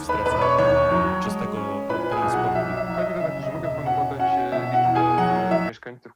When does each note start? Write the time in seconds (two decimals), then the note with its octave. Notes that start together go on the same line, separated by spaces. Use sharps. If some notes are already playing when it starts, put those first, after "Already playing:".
Already playing: D#2
0.09 B4 B5
0.25 E1 B4 B5
0.41 C#5 C#6
0.58 D#2 C#5 C#6
0.91 F#3
1.24 G#3
1.56 C#4
1.89 A#2 B4 B5
2.11 G#4 G#5
2.22 B1
2.33 F#4 F#5
2.55 F#3 E5
2.77 E5
2.88 F#3
2.94 E5
2.99 D#5
3.20 C#3 E5
3.43 D#5
3.53 E1
3.64 E5
3.86 C#4 F#4 F#5
4.19 C#4 F#4 F#5
4.52 B2 E5
4.74 F#4 F#5
4.85 E2
4.95 G#4 G#5
5.18 F#3 F#4 F#5
5.51 F#3 E5